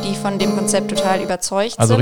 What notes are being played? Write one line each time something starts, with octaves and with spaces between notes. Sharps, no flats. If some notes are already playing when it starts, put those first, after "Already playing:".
Already playing: D3 G#3 C4 F4 G5
D3 G#3 C4 F4
D3 G#3 D4 F4 G5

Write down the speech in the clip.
die von dem Konzept total überzeugt also sind.